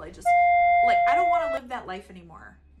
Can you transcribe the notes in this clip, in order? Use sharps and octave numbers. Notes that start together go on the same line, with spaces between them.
F5
E5